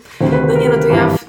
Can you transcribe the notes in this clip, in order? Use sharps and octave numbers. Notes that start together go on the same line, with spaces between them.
D2 C3 D#3 C5
B4
B4
A#4
A#4
B4
G#1 G2 E3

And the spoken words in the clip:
No nie, no to ja w,